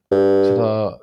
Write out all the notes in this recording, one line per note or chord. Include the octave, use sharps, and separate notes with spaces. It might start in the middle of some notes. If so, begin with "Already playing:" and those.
G2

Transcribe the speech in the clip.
seda